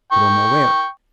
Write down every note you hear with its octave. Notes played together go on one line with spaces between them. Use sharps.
G5 C#6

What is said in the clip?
promover.